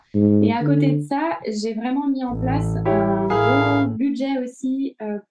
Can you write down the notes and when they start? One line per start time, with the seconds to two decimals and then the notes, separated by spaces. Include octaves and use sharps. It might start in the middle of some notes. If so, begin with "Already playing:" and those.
0.14 G#2
0.62 D3
2.30 A1
2.85 E4 G4 C#5
3.30 A2 E4 G#4 A#4 F5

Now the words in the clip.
et à côté de ça, j'ai vraiment mis en place un gros budget aussi euh,